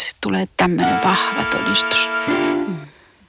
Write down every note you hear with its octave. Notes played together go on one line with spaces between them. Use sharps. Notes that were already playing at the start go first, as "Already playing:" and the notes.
A#3 E4 A4 F#5 F6
D4 F4 G4